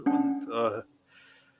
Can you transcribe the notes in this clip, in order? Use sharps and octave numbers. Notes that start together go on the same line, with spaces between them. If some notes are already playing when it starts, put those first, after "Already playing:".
C#4 D4 F#5